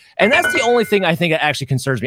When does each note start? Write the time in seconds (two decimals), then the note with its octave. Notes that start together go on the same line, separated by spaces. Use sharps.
0.22 C7
0.33 D7
0.44 F#6
0.55 C7